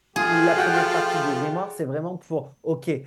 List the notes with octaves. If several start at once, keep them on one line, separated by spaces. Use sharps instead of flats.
F3 A3 F4 G4 G#4
F#4 F#5 G5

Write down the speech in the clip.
la première partie du grimoire, c'est vraiment pour, OK,